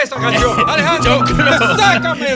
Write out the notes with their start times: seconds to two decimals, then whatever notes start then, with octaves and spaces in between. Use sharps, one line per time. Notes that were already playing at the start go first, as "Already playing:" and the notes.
0.16 C3 E3 C#6
0.37 D#6
0.52 D#6
0.58 D6
0.99 B2 D#6
1.21 E6
1.41 F#6
1.51 F6
1.62 F6
1.82 B2 F6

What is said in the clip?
esa canción, Alejandro, sácame